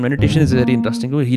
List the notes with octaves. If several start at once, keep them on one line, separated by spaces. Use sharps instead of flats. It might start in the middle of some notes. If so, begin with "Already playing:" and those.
G#2
D3
F#2
A#3